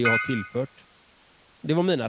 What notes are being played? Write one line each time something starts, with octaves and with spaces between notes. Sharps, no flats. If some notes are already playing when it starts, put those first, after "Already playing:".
D#6 F#6 C7 C#7 D#7